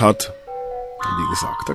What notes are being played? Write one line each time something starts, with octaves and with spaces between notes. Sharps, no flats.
C#5
B4 G5
F#5
C6 C#6 D#6 F6 F#6 A6
A#5 B5 A6